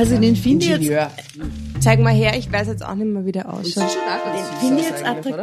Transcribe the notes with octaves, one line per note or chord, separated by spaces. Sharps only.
A2 F#3
C#3 C#4
D2 C4
E1 C3
G3
G#2 F3
F4 A4 D#5 F5 A5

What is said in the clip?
Also den finde ich jetzt- Ingenieur. Zeig mal her, ich weiß jetzt auch nicht mehr, wie der Und ausschaut. sie schaut auch ganz Den süß finde aus ich jetzt eigentlich, oder?